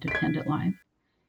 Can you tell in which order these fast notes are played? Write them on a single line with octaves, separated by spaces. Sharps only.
D7 B6 G#6